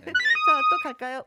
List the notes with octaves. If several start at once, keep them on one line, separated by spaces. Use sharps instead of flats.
F#6
B6
A6
A#6
D#6